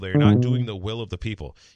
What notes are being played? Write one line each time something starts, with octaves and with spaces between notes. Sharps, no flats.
D3
G#2
B2